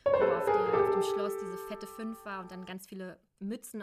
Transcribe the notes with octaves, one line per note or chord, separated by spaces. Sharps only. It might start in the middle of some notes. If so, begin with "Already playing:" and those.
C#5
C5
A4 B4
G#4 A#4
G#4
G4 A4